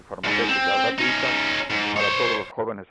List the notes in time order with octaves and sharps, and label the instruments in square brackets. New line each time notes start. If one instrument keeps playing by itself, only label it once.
[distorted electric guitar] E2 G#2
C4
C#4 D#4
G#2
C5 C#5